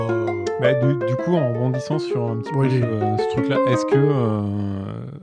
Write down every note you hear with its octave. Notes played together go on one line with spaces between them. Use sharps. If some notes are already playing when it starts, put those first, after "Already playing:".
Already playing: C#5
F4
F5
A4
D5
F4
C5
E4
D#5
A4
D5
F4
G#4
C#4
A#4
D4
D#5
F#4
A4
C#4
C5
D#4
G#4